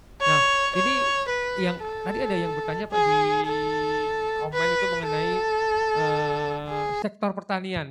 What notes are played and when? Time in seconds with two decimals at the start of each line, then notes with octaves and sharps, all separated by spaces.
0.22 C#5
0.76 C#5
1.29 B4
1.83 A4
2.91 G#4
3.46 A4
4.53 B4
5.07 A4
6.69 G#4